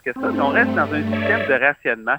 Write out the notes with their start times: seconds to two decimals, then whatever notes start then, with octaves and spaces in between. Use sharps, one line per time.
0.16 G2 A3 C4
1.13 C#5 D5 E5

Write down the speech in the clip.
que ça, mais on reste dans un système de rationnement.